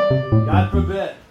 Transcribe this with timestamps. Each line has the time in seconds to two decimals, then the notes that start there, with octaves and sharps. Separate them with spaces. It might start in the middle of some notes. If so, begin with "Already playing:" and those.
Already playing: D5
0.11 C3
0.32 A2
0.53 G2
0.74 E2